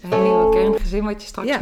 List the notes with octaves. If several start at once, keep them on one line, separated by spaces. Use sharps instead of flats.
A3 C#4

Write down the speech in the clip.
Het nieuwe kerngezin wat je straks Ja.